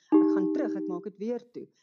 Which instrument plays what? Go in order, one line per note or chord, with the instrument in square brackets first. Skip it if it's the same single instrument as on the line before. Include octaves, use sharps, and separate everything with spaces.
[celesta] D#4 G4